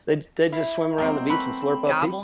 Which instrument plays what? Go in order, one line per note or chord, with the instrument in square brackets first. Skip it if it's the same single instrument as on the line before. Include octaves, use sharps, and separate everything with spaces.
[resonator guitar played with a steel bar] E4 [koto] F5
[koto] F#3 G#3 A#3 [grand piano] C4 G5
[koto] A3 A#3 B4 [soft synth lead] B5